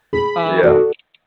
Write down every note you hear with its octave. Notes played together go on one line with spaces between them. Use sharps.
G#4 B5
F#4 A4 D5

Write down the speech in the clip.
Um, yeah.